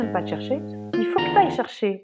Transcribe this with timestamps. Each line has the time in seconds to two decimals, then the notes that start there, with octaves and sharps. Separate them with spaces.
0.02 G#2
0.93 F4
1.18 E2 D3 A#5